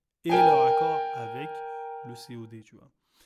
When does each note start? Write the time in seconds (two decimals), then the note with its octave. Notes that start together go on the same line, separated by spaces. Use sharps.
0.29 A#4 G5 G#5